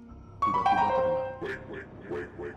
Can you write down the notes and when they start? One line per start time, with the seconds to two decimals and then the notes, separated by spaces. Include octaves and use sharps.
0.42 C#6
0.54 B5
0.66 G5
0.78 A#5
0.89 C5